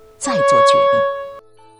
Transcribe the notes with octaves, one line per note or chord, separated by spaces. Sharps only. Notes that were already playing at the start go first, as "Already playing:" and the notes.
C#5